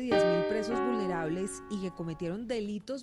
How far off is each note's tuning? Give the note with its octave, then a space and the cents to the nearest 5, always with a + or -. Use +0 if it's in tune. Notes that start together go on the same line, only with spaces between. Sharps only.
D#4 -20 G4 +5
C#4 +0 F#4 +10